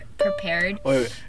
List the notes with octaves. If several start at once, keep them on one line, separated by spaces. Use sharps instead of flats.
D5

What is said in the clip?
prepared. Wait,